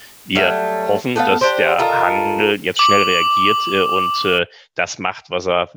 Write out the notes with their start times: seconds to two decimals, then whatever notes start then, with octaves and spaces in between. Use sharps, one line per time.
0.35 F#3 G3 A3
1.16 A3 B3 A4 F5
1.41 D4 G4 C5
1.79 F4 A4 A#4 D#5
2.76 D6 F#7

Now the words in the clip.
wir hoffen, dass der Handel jetzt schnell reagiert äh, und äh, das macht, was er